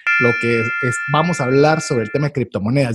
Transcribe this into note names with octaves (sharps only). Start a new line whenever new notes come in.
F6 A6 C7 D7 E7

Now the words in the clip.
lo que vamos a hablar sobre el tema de criptomonedas.